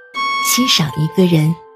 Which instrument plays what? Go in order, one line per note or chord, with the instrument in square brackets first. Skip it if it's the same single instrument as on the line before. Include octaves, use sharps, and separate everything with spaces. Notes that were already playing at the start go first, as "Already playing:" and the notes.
[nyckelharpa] C#6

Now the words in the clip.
欣赏一个人，